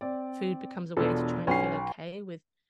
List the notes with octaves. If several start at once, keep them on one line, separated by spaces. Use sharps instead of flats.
C4 D5
E1 B2 D4 F4 A4
B1 C#4 C7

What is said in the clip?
Food becomes a way to try and feel okay with